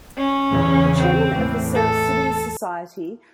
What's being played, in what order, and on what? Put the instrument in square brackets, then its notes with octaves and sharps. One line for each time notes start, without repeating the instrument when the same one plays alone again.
[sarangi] C#4
[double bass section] E2 C#3
[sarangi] C4
[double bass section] E2 A2 E3
[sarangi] A4